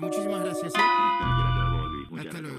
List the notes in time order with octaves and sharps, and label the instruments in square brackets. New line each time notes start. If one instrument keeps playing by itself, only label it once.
[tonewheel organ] D#4 F#4 D5
[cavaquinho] F4 B5 [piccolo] D#6 [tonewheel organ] F#6
[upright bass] E1 [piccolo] D6